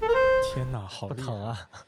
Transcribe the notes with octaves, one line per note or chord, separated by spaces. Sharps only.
A4
A#4
C5